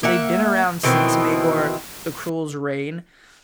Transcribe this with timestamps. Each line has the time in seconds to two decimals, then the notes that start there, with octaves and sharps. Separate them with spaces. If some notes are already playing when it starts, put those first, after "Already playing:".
0.03 A#3 E5 F#5
0.83 B2 D#3 E3 C4